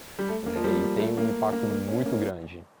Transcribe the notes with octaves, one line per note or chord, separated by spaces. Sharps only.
G3
A3
A#3
F3
G3
A3
A#3
A#3
A#3
C#4
A#3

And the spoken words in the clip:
Né? E tem um impacto muito grande